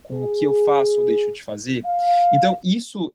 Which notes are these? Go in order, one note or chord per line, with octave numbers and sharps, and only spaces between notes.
G#4
F5